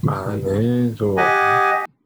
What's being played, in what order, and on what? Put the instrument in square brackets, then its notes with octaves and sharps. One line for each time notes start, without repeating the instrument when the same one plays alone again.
[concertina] G4 D#5 F#5 G#5